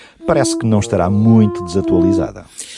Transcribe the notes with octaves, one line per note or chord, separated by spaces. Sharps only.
E4
A#2
F4
E4